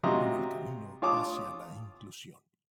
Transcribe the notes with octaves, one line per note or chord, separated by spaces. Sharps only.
C3 F#3 F4 D#5 A#5
F4 C#5 A5 D6 D#6